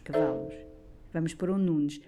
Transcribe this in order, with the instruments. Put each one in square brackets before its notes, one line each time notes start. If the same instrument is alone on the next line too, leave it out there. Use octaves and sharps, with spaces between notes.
[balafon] D#4 A4 C5 D5 E5